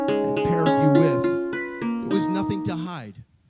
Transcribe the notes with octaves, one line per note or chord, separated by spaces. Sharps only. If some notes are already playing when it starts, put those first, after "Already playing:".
Already playing: C#4 D#4
G#3
G#3
C#4
F4
F4
B4
A#3
D#4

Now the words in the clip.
had paired you with. There was nothing to hide